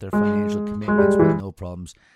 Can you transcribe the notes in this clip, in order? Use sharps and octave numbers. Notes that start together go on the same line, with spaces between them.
G#3
G#3
G3
E3